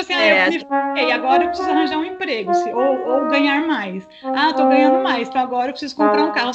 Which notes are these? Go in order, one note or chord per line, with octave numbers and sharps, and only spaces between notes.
C#4
C#4
D#4
F4
F#4
F4
F#4
D#4
C4
C4
G#3